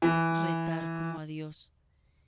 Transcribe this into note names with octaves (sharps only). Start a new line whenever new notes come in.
E3